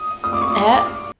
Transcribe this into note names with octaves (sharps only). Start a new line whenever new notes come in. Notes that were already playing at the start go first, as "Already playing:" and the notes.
Already playing: D#6
D#6
D6
C#6
D6
D6